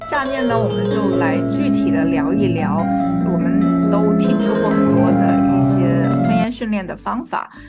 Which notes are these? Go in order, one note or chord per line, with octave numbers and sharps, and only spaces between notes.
E5
C#5
C5
A#4
A#2 G#4
G3 A#4
C5
C#4 C#5
A#2 E5
G#3
C#4
C#4
E3
A#3
A#2
G3 G5
C#4 F5
F3 E5
A#3
C#4
F3 E5
G#3
C4
E3 C5
A#4
G#3
C5
C#4
E5
A#2
G5
G3 F5
C#4 E5
C3
G3
A#3
E5
F3 F5
F5